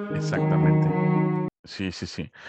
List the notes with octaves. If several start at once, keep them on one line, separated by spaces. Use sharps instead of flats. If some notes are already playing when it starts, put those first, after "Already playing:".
Already playing: G#3
D#3
D#3 F#3
D#3
D#3 F#3
D#4